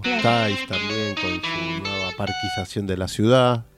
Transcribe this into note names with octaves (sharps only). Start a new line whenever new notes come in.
F#3
C4
G#3
C#5
D#4
E3
A4
F#5